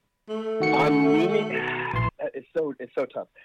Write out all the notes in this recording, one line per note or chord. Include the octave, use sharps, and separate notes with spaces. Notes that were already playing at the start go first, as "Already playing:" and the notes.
A3
D#3 F#4 C#7
B2
A#1 E3 C6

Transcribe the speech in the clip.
I'm leaning. It's so it's so tough.